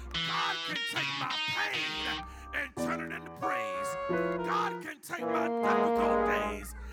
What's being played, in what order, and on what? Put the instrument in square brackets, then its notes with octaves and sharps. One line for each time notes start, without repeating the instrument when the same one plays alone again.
[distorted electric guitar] E3
A#4
C#3
D#4
D#3
[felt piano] E2 D5
[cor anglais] C#5 [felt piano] F#5 C#6 D6
[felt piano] F3 E4 B4
[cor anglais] A#4
[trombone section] A#2 E3 [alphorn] A#3
[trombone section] E2 G#3
G2 G#3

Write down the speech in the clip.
God can take my pain and turn it into praise. God can take my difficult days